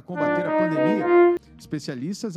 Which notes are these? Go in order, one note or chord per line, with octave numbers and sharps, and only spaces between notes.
G#2 F3 G#3 D4
D#4
B2 G#3 B3 D#4
F4